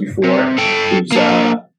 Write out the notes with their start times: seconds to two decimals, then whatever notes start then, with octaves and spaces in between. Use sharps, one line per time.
0.24 C3
0.58 A4 G5
1.12 A#3 D4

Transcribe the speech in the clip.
before, who's uh,